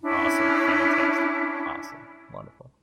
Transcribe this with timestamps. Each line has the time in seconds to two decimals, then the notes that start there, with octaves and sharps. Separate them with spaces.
0.01 C#4 D4 E4